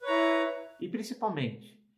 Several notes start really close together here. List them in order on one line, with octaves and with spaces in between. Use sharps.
B4 C#5 A#5 E4